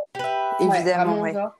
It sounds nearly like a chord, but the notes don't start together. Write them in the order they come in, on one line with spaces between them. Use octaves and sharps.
G4 B4 E5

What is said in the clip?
évidemment ouais,